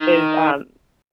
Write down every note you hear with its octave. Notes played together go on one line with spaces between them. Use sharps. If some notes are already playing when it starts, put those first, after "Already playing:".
Already playing: D#3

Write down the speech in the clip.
Is um,